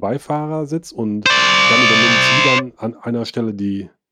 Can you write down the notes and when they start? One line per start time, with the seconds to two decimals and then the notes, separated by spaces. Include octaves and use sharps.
1.26 C5 D5